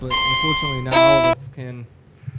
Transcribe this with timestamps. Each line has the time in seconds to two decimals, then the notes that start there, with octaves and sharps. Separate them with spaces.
0.11 C6
0.91 E4